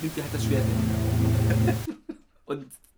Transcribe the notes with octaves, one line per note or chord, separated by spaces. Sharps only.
E2 A2 C3